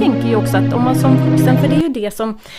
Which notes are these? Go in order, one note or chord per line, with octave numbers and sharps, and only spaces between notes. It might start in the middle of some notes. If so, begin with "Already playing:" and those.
Already playing: A#2 C#4
C#4
C3 E3 D#4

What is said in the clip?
tänker ju också att om man som vuxen, för det är ju det som,